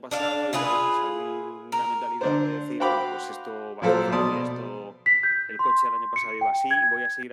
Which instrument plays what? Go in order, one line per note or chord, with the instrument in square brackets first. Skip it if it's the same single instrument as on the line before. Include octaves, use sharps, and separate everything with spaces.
[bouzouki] D4 D5 F5
E4 F4 G#4 B4
A#4
[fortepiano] D3 D4 C5
F#4 C5 F5 G5 B5 D6
A#2 F3 F#3 A4 C5
B2 D5 A5 C6 D#6
[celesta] B6
G6
C6
C#7
G5
G#6